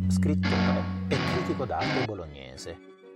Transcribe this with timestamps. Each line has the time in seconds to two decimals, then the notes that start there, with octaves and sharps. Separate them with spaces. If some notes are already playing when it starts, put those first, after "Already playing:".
Already playing: F#2
0.45 F#3 A#3 D4
1.13 E2 C#3 F#3 B3
1.81 D3 G3 C4 D#4 G4